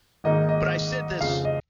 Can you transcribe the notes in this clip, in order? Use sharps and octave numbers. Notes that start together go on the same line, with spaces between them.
G#1 G#2 D#3 A#3 D#4 D#5
D#5
F1 F2 C#3 F5
D#5